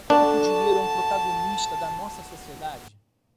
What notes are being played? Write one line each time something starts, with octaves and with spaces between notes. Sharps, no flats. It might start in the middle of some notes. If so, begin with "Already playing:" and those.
D4 F#4 A4 A5